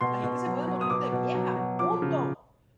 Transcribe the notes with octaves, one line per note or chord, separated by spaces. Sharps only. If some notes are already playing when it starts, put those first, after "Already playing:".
B2 C6
B2
F#3
F#3
D#6
B2 D6
B2
F#3
F#3
F3 D6
C#3